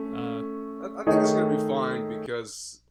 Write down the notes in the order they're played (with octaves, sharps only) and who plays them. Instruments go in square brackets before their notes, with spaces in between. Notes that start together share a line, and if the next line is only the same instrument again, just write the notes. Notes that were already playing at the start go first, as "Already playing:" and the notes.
Already playing: [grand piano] A3 C#4
D#3 A3 D#4 G#4 C#5